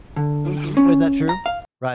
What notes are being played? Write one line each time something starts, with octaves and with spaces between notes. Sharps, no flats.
D3
C#4
A#5
F5